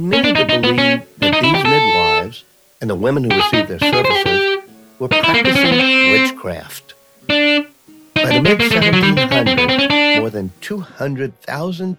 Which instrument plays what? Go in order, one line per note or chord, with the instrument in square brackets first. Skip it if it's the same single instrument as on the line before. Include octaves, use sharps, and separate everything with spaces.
[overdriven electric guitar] C#4
D4
D#4
D#4
B3
C#4
D4
D#4
E4
G4
A4
G4
G#4
D#4
D4
G#4
C5
G#4
G4
G4
D#4
E4
A#3
C4
C#4
C4
B3
C4
D4
D#4
D4
G#3
A#3
A3
G#3
F#3
G3
C4
C#4
C4
B3
C4
C#4
D4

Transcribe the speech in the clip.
many to believe that these midwives and the women who received their services were practicing witchcraft. By the mid 1700s, more than 200,000